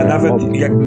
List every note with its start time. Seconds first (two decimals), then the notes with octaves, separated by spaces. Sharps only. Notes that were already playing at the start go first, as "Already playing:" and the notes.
Already playing: A2 E4 E5
0.18 G3
0.43 A2
0.69 A3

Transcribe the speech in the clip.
E, nawet no- jakby